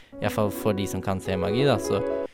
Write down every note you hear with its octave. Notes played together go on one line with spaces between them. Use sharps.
C#4
B3
C#4
E4
F#4
G#4
B4
G#4
F#4
E4
C#4
E4
G#4
B4
C#5
E5